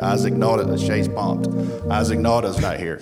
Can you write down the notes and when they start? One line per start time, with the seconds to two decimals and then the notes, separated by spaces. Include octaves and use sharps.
0.01 C3 G3 A#3 G4
0.31 G4 A#4
0.61 G2 D#3 G3 C4 A#4 D5
1.21 A#2 F3 G#3 C4
1.81 F2 D#3 A#3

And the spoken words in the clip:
Isaac Nauta, Chase pumped. Isaac Nauta's not here.